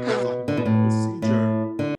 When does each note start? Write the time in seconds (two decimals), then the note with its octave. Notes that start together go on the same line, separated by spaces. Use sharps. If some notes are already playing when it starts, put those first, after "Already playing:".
Already playing: B2
0.48 D3
0.57 B2
0.65 A2
1.22 A2
1.79 D3